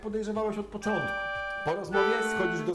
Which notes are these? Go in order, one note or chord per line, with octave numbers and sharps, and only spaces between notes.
D5 G5
G4 A4 F#5
A3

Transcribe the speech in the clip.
podejrzewałeś od początku. Po rozmowie schodzisz do